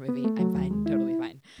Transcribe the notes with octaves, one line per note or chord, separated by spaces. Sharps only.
B3
A3
F#3
D#2
G#3
E4